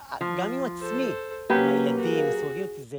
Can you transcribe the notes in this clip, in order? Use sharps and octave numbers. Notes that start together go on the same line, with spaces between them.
F3
A4 C5
F#3 A#3 C#4 G4 B4
F#4 G#4